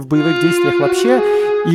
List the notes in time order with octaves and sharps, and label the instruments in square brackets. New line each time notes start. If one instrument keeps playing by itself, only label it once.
[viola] F4
F#4
G#4